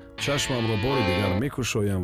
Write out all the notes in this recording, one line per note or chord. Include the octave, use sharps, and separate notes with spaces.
A2
A3 C4